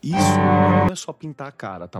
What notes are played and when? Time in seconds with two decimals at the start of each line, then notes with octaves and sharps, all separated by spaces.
0.12 G2 D3 F#3 G5